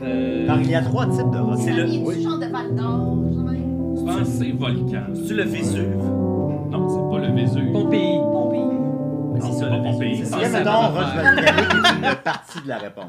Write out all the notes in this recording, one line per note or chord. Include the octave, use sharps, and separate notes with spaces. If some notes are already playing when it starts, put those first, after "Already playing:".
Already playing: E2 C4 G4
C4
E3
C3
B3
C3
F#3
B2
A3
E4
E4
E3
E3
E4
G4
B2
E2
E2
E2
C4
C4
E4
C4
B2
B2
C2
F#3
G3
E3
A2
G3
G2
F#3
C4
F#3
D3
D3
F#3
D3
G3
C3
C3
E3
D4
D4
A2
B3
C4
D3
D3
D3
B2
D4
B2
B2
A3
D4
F#3
A3
D3
F#2
F#3
F#2
F#3
A3
F#3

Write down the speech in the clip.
euh, Car il y a trois types de roches. C'est Ça le- vient-tu oui. genre de Val d'Or, genre même? Pensez volcan. là. C'est le Vésuve? Non, c'est pas le Vésuve. Pompéi. Pompéi. Ben, non, c'est c'est ça, pas Pompéi. Si, Pensez- mettons, roche volcanique est une partie de la réponse.